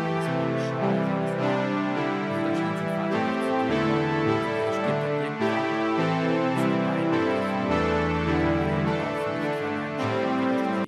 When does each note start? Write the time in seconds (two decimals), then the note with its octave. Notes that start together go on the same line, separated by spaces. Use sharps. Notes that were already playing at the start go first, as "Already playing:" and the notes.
Already playing: E3 A3 G4
0.24 C3 E3 A3
0.81 C3 E3 G3
1.38 C3 G3 D4
1.95 D3 G3 E4
2.53 E3 G3 E4
3.10 A2 A3 C4 G4
3.68 E2 D3 A3 E4 A4
4.25 A2 G3 E4 A4
4.83 D3 A3 D4
5.39 A2 A3 E4 G4
5.97 E3 C4 A4
6.54 C3 E3 G3 C4 E4
7.12 G2 G3 C4 E4 A4
7.69 E2 E3 A3 D4 A4
8.26 E2 D3 G3 E4
8.83 E3 A3 D4 A4
9.41 D3 A3 D4
9.98 A2 G3 C4